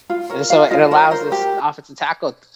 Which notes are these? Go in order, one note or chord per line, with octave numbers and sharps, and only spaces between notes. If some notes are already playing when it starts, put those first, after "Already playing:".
F4 F5
A#4 C#5
F4 F5
F4 D#5
A#4 C#5
A#4 C5
G4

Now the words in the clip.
and so it allows this offensive tackle